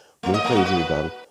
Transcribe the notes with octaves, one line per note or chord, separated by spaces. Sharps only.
A3
D#5
A3
F#4
B4